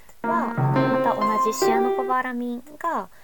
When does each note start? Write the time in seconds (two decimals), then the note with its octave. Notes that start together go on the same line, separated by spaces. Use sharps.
0.24 A#3
0.58 C#2
0.76 C4
1.21 C6
1.62 G4